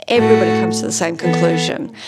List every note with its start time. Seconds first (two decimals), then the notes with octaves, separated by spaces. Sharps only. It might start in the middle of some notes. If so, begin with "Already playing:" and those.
0.15 A2 A3 F#4 A4
1.18 E3 B3 A4